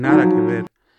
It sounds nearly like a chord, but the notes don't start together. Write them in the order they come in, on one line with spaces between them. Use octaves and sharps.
D#4 F3 F#3